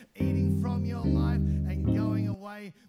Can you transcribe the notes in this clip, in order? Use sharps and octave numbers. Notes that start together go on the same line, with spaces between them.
F#2 D#3 G3 C4
D#2 D3 G3 C4 D#4
A2 F#3 C4 D#4